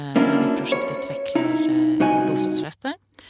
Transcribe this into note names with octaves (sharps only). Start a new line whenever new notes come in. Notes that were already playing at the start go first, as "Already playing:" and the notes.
A#3 C#4 D4 E4 F#4
C#5
D#4 E4
C2 D#4 F#4 D#5 G#5